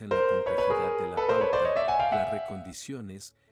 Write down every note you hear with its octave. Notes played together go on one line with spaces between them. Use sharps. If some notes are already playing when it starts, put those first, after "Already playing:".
A#4 C5
B4 C#5
B4 C#5
G#4 A#4
A4 B4
A#4 C5
B4 C#5
C5 D5
C#5 D#5
D5 E5
F#5 G#5
F5 G5
E5 F#5